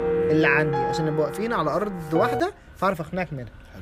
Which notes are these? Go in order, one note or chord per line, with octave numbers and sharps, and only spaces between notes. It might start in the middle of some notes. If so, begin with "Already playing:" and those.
Already playing: F2 D#3 A#3
G#5
B2 A#3 F#5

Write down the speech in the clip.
اللي عندي. عشان نبقى واقفين على أرض واحدة فأعرف أقنعك منها.